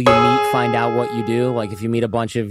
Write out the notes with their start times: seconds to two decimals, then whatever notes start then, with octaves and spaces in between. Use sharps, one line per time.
0.06 G#4 C#5 D#6 E6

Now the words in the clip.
you meet find out what you do? Like if you meet a bunch of